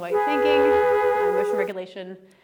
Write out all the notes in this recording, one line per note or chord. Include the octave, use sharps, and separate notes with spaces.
G#4 B4